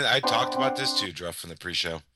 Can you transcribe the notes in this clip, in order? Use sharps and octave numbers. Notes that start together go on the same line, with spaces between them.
B3 D4 C5 G5
C4